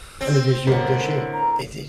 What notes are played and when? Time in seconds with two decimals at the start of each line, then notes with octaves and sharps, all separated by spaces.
0.21 C4
0.67 A2 D3 B3 E4 A#4
1.33 A#5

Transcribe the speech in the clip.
En dat is Joop Daché. Die,